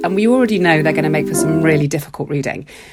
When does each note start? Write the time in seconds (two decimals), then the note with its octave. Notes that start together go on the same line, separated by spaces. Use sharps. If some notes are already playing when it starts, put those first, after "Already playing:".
Already playing: C4 E4 G#4
0.71 G3 B3 D#4 G4
1.34 F4
1.38 E4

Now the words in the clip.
and we already know they're going to make for some really difficult reading.